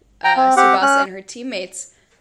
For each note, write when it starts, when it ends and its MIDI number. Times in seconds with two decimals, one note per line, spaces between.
0.24 0.33 79
0.24 0.33 82
0.37 0.54 60
0.57 0.75 60
0.57 0.75 67
0.57 0.75 78
0.82 1.02 61
0.82 1.02 90